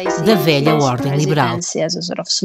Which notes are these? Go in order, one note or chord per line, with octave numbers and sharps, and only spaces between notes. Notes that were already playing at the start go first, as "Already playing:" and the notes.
E4 F4 G4 B4 D#5 A#5
F4 G4 D#5 D6
D#4 D5 F5 C6 C#6 E6
C#4